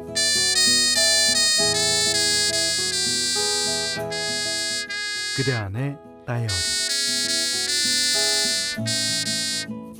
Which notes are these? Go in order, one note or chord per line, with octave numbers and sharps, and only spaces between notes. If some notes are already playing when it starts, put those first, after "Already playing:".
D5
D#5
D5
D#5
A4
G#4
G#4
G4
G#4
G#4
F#4
C#4
C#4
D4
D#4
D#4